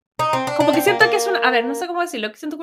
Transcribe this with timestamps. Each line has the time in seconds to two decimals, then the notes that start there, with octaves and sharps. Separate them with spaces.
0.19 D#4
0.33 C4
0.47 D4
0.60 D4
0.73 C4
0.87 A#3
1.01 A#3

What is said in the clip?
como que siento que es una, a ver, no sé cómo decirlo, que siento que